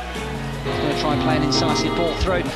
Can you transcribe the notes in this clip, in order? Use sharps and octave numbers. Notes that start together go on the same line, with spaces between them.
C#3 A3 A4
B2 F4 G#4 C5 E5
C3 C4
A2 A#3 C#4 D#4 G#4 A#5
F1 C#2 A#2 D#5